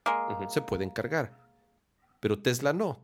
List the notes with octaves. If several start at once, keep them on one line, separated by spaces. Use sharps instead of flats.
G#3 A#3